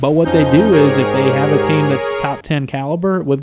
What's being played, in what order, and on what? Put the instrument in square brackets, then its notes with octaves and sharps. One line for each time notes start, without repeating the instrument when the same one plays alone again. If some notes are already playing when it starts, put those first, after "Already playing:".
[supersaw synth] F2 D#4 G6 [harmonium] F3 C#4
[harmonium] G#2 G4 [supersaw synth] G#4 A#4 C#5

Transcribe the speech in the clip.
But what they do is, if they have a team that's top ten caliber with